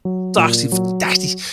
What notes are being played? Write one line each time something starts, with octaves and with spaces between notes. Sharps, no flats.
F#3
A#2
F#3
F#3